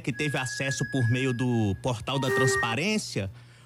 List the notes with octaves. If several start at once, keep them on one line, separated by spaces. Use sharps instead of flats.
G#6
A#5
G4 A#6